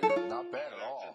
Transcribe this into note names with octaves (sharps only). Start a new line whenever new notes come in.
A4
C#5
F4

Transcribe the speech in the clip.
Yeah, not bad at all.